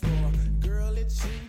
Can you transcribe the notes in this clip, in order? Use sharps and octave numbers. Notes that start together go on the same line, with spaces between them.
G#1